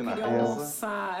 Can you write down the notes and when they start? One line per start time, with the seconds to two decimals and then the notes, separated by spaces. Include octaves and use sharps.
0.09 E5
0.24 A#2 F#5
0.39 F#5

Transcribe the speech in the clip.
eu na reza. almoçar.